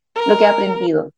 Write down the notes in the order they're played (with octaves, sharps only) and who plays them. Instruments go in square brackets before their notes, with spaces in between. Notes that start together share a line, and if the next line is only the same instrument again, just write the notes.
[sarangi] A#4